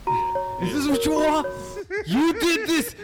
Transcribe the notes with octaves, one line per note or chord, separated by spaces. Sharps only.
F#4 A#5
C#5
F#4
A#4 C#5
F#4 B5
C#5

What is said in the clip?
Yeah. Is this what you want? you did this.